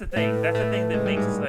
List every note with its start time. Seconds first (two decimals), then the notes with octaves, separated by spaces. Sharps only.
0.12 C5
0.16 A2 A3 B4
0.55 A2 A3
0.94 G#3
1.06 G3
1.17 G#2 G#3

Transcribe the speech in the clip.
the thing. That's the thing that makes it so that